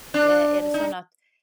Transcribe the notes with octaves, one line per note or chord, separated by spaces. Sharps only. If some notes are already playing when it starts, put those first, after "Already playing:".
D4
D#4